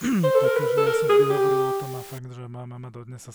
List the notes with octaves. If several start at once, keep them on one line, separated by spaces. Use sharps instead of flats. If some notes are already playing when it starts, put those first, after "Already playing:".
C5
A4
A#4
B4
A4
A#4
G#4
G4